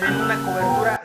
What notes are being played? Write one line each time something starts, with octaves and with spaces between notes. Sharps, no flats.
G6
C#3 G3 A#3 F#6
E6
F#5
A#2 G3 B3 A#5
G5
F#5